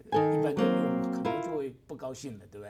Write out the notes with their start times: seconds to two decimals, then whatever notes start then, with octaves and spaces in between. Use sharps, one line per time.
0.12 D#3 A4 G#5
0.57 F#3 A#3 C4
1.25 E4 F4 A#4